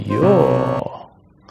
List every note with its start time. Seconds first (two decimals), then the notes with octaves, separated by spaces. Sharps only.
0.10 C5
0.22 C3 C#5